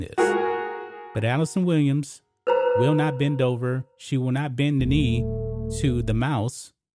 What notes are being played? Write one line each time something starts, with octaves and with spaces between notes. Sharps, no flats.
F#4 G#4 A#4
B4 C5 A#5
D#1 A3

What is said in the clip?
this. But Allison Williams will not bend over. She will not bend the knee to the mouse